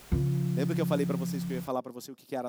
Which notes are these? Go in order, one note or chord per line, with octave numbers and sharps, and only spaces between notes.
C#3 F3